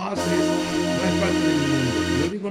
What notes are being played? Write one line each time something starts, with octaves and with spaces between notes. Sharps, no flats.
F2 F3 D#4 D#5 A#5 F#6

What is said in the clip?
haces, no es parte de mi mundo. Yo digo